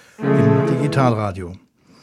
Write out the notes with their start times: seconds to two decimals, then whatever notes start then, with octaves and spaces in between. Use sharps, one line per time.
0.22 C#3 F3 G#3 A3
0.64 E3